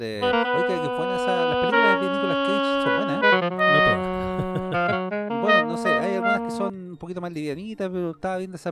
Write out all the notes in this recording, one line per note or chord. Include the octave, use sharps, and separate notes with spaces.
B3 B4
A#3
B3
C#4 A#4
B4
G#3 B4
F#3
F3
F#3
D#5
F3 F5
G#3
F#3
G#3
A#3
D#5
D#5
F5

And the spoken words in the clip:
Eh, Oiga, que buenas las películas de Nicolas Cage son buenas. ¿eh? no todas. Bueno, no sé, hay algunas que son un poquito más livianitas, pero estaba viendo esa